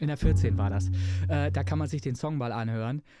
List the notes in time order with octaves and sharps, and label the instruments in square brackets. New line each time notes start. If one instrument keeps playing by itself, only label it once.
[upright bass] F#2 C#4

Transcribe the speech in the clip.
In der 14 war das. Äh, da kann man sich den Song mal anhören.